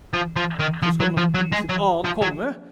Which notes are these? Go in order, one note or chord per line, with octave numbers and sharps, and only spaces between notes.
F3
F3
D#3
F3
F#3
F3
F#3
G#3
F#3
F3
F#3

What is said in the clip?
så skal han i sitt annet komme